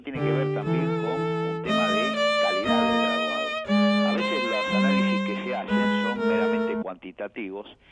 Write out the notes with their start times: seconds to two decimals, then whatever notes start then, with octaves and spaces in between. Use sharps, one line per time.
0.15 D3 G4
0.66 E3 A4
1.16 E3
1.66 A3 D#5
2.16 D5
2.67 A#3 D#5
3.67 G#3 D5
4.18 C5
4.68 G3
5.69 G#3 B4
6.19 A3 A#4